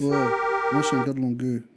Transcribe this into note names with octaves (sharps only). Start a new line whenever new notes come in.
G4 A#4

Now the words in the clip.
Ouais. Moi, je suis un gars de Longueuil.